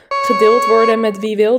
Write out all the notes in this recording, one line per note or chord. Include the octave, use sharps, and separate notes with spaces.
C#5